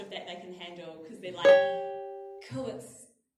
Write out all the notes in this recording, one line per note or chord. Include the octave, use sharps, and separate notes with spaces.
G4 C#5